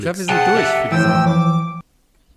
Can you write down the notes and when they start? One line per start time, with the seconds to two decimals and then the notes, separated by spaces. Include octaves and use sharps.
0.29 C3 G#4 F#5 G5 A5
0.55 G4 A4 E5
0.92 A2 E3 F3 G5 E6
1.26 D6